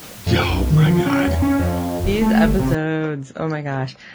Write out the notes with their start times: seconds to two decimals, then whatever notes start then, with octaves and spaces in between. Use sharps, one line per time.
0.26 F2
0.49 B1
0.71 D#3
0.85 F3
1.06 C#4
1.27 E2
1.42 C#4
1.59 F2
2.03 D#1
2.21 A3
2.44 G1
2.59 C3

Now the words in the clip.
Oh my god. These episodes, oh my gosh.